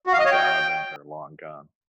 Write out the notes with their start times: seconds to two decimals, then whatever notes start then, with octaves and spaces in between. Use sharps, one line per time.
0.07 F#4
0.13 F5
0.19 D#5
0.25 C#5
0.32 G5